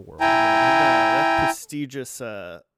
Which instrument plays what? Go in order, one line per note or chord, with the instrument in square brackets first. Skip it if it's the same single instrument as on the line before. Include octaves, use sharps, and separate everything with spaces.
[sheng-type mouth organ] E4 G5 G#5 A#5